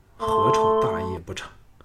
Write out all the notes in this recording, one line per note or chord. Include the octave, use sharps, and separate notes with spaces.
A3 C6